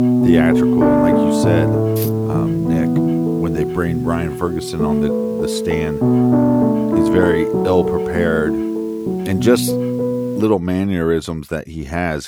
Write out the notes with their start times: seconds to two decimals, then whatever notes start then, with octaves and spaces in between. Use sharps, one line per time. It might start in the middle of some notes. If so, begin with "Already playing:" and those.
Already playing: B2
0.21 B2
0.51 A4
0.81 D4
1.12 A3
1.43 A2
1.73 A3
2.04 A3
2.34 E3
2.65 B3
2.95 E3
3.26 A4
3.56 F#4
3.86 B2
4.17 F#4
4.48 F#4
4.79 A3
5.09 B4
5.39 A4
5.71 A4
6.01 B2
6.32 D4
6.62 A3
6.92 E4
7.23 A4
7.54 F#3
7.85 A4
8.15 A3
8.46 E4
8.75 A4
9.06 F#3
9.37 B2
9.68 B4
9.99 B4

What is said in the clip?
theatrical. And like you said, um, Nick, when they bring Ryan Ferguson on the, the stand, He's very ill prepared, and just little mannerisms that he has.